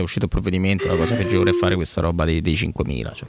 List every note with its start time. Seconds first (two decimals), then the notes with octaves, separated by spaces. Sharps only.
0.79 G4
0.90 G4
1.01 B3
1.12 D5
1.22 F4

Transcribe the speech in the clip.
è uscito il provvedimento, la cosa peggiore è fare questa roba dei, dei 5.000, cioè